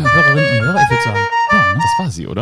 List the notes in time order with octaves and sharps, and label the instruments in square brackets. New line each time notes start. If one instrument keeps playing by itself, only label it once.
[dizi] D5
C#5
F6
G#5
A#4
A#4
A#5
D5
A#5